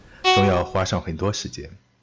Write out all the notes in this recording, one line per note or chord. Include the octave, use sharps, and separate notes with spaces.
F#4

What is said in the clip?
总要花上很多时间。